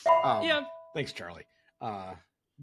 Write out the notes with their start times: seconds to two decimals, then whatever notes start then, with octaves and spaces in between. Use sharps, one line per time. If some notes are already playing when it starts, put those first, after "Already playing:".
0.06 E5 F#5 B5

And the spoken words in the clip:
um, yeah. Thanks, Charlie. Uh,